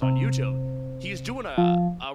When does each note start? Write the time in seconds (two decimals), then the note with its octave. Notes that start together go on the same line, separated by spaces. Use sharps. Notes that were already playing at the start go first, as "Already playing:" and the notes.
0.02 C3
1.58 F3